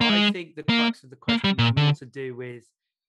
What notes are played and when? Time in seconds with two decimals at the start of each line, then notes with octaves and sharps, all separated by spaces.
0.01 A#3
0.09 G#3
0.69 A#3
1.29 A#3
1.44 G3
1.59 A#2
1.77 D3